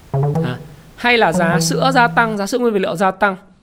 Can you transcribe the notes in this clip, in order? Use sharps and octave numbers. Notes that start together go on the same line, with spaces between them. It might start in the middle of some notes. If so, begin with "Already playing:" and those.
C#3
D3
E3
F#3
E3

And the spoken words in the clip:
À, hay là giá sữa gia tăng, giá sữa nguyên vật liệu gia tăng.